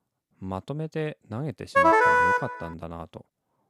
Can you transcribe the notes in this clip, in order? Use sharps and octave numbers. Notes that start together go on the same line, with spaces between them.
C#5
E4
A4
B4